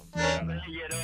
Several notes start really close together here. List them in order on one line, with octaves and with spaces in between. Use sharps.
D4 A#4 C#4